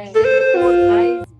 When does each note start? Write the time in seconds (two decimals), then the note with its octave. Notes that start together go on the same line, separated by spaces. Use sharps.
0.15 A4
0.25 C5
0.41 C5
0.56 F4